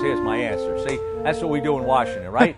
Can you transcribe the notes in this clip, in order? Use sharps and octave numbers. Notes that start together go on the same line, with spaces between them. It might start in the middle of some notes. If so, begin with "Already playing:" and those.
Already playing: D4 F4
C4 A4
A#3
A#3 C5
C5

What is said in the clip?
Here's my answer. See, that's what we do in Washington, right?